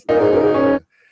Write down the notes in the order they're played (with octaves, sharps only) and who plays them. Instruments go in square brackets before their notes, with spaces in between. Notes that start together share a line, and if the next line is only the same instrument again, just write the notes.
[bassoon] A#2 [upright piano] D#4
[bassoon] G#2
F#2
G#2
[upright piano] C#4